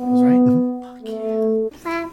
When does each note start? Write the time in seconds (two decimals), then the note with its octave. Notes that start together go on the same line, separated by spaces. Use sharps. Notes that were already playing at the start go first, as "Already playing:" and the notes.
Already playing: B3
1.03 A3